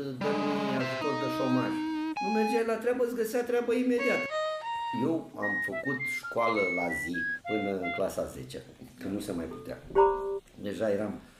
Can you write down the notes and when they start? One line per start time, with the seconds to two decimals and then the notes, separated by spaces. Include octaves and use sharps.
0.21 G3 G#3
0.80 C5 E5
1.01 D#4
2.17 G#5
3.99 C#5
4.32 D#5
4.63 A#5
5.42 A#6
5.71 E5
5.84 A#6
5.99 C7
6.23 F6
6.37 C6
6.55 C#7
6.89 B6
7.14 G#6
7.45 F5
7.82 F5
9.51 A4
9.95 G4 C5 D5 A#5 B5 D6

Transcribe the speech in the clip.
dă-mi ajutor de șomaj. Nu mergeai la treabă, îți găsea treabă imediat. Eu am făcut școală la zi până în clasa 10, când nu se mai putea. Deja eram